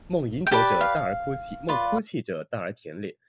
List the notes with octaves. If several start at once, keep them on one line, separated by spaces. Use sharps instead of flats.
G5
G4 B4 D5 A5
F5
F4 B4 D5